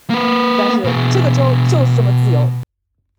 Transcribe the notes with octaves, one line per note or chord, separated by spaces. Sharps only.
A#3 B4
B2 G#4